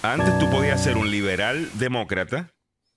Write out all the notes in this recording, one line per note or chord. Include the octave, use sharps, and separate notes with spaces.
B1 F#2 D5 A5 G#6
C#7